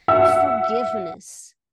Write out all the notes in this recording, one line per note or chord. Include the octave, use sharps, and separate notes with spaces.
E5 F#5 E6